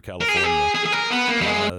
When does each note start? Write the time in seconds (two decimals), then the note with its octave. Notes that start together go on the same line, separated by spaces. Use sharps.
0.21 A#4
0.28 G#4
0.36 G4
0.44 G#4
0.75 G#4
0.86 G#4
0.92 A#4
1.10 B3
1.28 A#3
1.41 G3
1.46 G#3